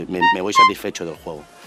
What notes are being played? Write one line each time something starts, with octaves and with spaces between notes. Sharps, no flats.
A#5
C6